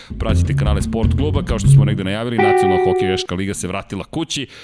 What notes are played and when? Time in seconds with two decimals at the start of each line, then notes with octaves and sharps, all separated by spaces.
0.10 G#1
0.29 F2
0.45 C#2
0.66 D2
0.80 A2
1.03 E1
1.19 F#2
1.35 F3
1.49 G2
1.64 C#3
1.76 A1
2.38 F#4 G4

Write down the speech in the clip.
pratite kanale Sport kluba, kao što smo negde najavili, Nacionalna hokeješka liga se vratila kući.